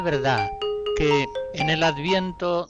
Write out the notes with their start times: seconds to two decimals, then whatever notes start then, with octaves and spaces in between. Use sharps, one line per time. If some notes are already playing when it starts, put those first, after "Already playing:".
Already playing: A#5
0.13 G#4
0.38 G5
0.62 G#4
0.86 G#4
1.11 A#5
1.35 C5
1.60 G5
1.84 A#5
2.08 A#5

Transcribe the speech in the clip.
verdad que en el adviento